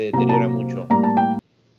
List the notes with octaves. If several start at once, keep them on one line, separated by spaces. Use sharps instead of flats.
C3 F#3 A#3 A#5
A5
A#5
A2 G3 A#3 A#5
A5
G5